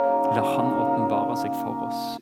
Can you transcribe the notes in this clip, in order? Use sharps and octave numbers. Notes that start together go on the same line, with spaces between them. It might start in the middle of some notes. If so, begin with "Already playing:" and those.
Already playing: A#3 C#4 G#4 A#4 C#5
F#3 D#4
C#3 F#3 F#4
C#3
D#4
F#3
A#3 A#4
F#3
A#2 A#3 A#4